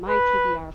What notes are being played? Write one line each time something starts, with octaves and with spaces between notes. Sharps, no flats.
B4